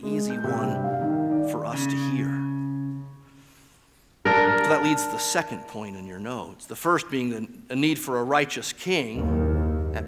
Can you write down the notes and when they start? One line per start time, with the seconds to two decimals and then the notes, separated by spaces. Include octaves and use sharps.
0.03 G#3
0.30 G6
0.44 C3
0.61 G2
0.84 F5
1.02 D#3
1.30 D5
1.73 C#3
4.25 D4 A#4
9.15 F#1 D#2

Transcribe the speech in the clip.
easy one for us to hear. So that leads to the second point in your notes. The first being the, a need for a righteous king. That